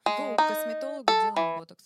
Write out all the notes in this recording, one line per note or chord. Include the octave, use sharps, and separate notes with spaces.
G#3
D#4
A4
E3